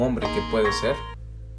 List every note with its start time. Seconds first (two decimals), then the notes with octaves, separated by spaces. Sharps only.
0.22 A#3 D#4 G#4 A#4 A#5 C6
0.64 A#4 C#6 G#6 A#6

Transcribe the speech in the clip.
hombre que puede ser,